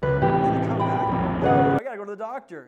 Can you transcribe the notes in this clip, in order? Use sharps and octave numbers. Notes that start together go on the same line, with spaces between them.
C#2 B4
A2 C3 E3 G4
G5 B5
D#1 A#1 F2
G#1 C#3 G#4 B4 F#5